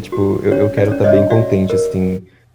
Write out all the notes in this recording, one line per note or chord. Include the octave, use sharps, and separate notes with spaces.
F#4
C#4 C#5
D5
C#4
C#5 D#5
F#4 D5 E5
A#4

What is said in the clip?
Tipo, eu, eu quero estar Total. bem contente, assim,